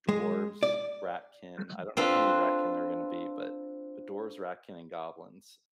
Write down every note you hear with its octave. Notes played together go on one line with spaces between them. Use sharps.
G#3
D5
C4 D4 F4 A4 B4